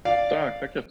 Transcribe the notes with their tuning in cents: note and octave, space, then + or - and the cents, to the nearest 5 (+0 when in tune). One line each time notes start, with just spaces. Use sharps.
D5 +0 F5 +0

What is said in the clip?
Tak, tak jest.